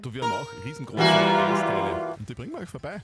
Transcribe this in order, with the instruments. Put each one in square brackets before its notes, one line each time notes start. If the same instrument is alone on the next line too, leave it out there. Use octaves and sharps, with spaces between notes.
[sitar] A#4
[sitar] E3 A#3 F#4 [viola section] G3 F4